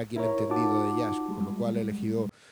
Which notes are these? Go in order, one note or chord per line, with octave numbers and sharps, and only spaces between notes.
E4 A#4 C#5
D#4 F4 F#4 F#5 A5 D6
G3 G#3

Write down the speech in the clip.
aquí el entendido de jazz, con lo cual he elegido